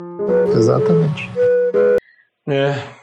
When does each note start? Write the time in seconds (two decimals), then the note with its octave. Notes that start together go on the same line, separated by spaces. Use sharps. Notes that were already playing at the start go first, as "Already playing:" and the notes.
Already playing: F3
0.19 G#3
0.28 F#3 B4
0.47 G#4
0.52 A4
0.77 A4
1.36 B4
1.73 G#3 B4